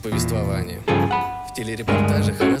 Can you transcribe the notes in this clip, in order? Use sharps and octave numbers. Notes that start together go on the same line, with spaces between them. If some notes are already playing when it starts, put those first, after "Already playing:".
E2 A#2
G2 C#3 F3 G#4 A4
F#5 B5
D2 G2 G#3 D4 G#4 A#4
C#4 F#4 A4